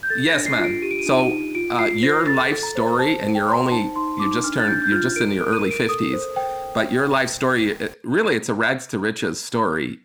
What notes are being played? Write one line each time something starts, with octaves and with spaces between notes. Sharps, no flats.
G6
A4 A6
A#6
D4
C7
F4
D7
G4 D#7
D7
D#7
D#4
D#7
D#4
F4 D7
F4 C7
C5 A#6
A4 A6
A4
A#5
C5
A#5
C5 A5
C5
G5
C5 C6
A#5
D#4 A5
D#4 C6
D#4 D6
D4 F6
A6
D4 G6
G6
F4 F6
A#4 D7
A#4
D#7
A#4
D7
A4 D#6
C5
C5 G5